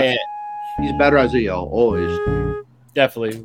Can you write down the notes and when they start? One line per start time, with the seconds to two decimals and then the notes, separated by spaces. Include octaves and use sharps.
0.17 G#5
0.78 D2 A3 D4
1.90 F2 G#4
2.26 A#1 F#2 D3